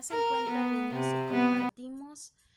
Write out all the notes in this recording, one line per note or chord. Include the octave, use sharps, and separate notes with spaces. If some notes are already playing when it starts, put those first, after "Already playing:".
A#4
B3
C3
B3